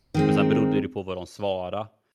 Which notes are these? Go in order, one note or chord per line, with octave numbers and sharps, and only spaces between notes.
D#3 G#3 C4